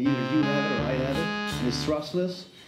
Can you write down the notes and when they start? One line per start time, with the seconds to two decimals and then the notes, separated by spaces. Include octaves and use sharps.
0.06 C3
0.43 G#3
0.78 D2
1.15 G#3
1.51 D2